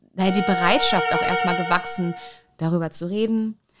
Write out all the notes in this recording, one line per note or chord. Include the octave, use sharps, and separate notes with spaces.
A#4 F#5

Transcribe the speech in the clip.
naja, die Bereitschaft auch erstmal gewachsen, darüber zu reden,